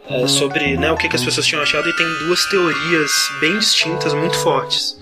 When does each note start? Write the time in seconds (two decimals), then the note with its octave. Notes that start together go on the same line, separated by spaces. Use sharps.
0.10 C#3
0.23 C#3
0.36 C#5
0.51 F#5
0.66 E2
0.78 F4
0.97 A5
1.13 B2
1.61 D6 F6 B6 C#7 F7
1.83 F6 F#6 E7
1.97 D#6 G6 A6 B6 D#7 F#7
2.46 D7 F7
2.70 C#6 D6 F#6 C7
3.10 F#6 G6 G7
3.81 D3 A3 B4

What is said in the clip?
é, sobre né, o que, que as pessoas tinham achado e tem duas teorias bem distintas, muito fortes.